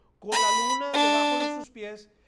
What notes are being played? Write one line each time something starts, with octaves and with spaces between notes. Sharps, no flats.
B5
D4